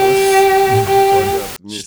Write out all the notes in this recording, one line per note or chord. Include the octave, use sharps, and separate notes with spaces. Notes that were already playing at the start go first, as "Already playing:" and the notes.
Already playing: G4
G4